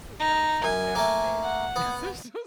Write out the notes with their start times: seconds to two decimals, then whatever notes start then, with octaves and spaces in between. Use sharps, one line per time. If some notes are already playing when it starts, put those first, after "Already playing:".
0.19 D#4
0.64 F#2 G#5
0.95 A3 A#3
1.44 F#5
1.76 B3